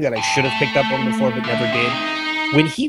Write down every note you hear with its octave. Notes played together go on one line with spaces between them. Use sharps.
G5 A5
A3
D3 E5
C4 G#4
D#4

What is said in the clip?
that I should have picked up on before but never did. When he